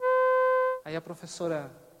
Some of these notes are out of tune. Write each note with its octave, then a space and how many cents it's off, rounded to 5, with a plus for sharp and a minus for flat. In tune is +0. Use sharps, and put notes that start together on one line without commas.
C5 -35